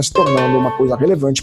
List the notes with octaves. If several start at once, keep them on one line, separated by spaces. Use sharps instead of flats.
C5
C#5
A3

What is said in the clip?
se tornando uma coisa relevante